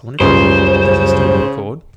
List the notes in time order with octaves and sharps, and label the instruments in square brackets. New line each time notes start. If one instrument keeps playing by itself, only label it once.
[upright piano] C#2 [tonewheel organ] F#2 G3 [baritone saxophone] C#3 [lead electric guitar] C5